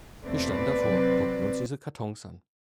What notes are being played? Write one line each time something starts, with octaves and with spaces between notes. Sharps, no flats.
E2 B2 A3 C4 B4 D5
C3 F#3 C4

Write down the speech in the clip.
wir standen davor und guckten uns diese Kartons an.